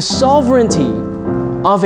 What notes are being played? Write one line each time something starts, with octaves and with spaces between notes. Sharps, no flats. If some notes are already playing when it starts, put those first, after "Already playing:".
E2 C3 G3
A1 G2 E3 A3 C4
C2 A#2 F3 C4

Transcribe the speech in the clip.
sovereignty of